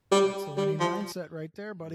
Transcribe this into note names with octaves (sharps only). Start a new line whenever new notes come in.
G3
G3
F3